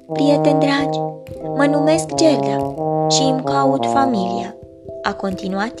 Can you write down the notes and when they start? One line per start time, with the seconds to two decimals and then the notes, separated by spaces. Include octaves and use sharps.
0.10 D#3
0.77 D#3
1.44 D#3
2.11 C#3
2.78 D#3
3.45 C#3
3.78 A#2
4.11 A#2